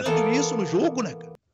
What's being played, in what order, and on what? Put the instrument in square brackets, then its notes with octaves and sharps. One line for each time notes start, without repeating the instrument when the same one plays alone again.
[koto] E3 A#3 B3 A4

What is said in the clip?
esperando isso no jogo, né, cara?